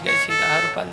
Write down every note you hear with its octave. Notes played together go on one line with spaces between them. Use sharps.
C#5
A4